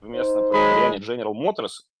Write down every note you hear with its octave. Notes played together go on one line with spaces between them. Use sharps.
D#4 C5
D#3 F#3 G#3 B5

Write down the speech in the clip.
совместное предприятие General Motors,